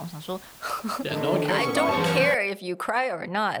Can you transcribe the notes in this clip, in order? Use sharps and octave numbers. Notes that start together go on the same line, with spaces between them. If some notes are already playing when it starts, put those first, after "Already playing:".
D3 D#3 D4
B3 C#4 C#6
C5 A5